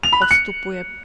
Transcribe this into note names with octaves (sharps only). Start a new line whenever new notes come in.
F7
B5
F#6
C#7